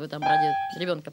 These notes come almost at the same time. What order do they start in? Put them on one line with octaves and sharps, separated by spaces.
G5 G#5 G#6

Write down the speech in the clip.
вы там ради ребенка